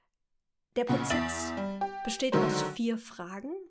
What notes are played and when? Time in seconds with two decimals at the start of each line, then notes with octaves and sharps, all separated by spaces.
0.88 B1 A#2 C#3 F#5
1.10 E2 E5 A6 D7 F#7
1.57 G3
1.81 G4
2.32 D3 D#3 F#3 G#3 A#4 C5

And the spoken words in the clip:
Der Prozess besteht aus vier Fragen